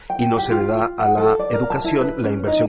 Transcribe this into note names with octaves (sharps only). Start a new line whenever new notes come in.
G5
G4
F4
F#5
A4
D5
A#4
A5
E4
B4
C#4
D#4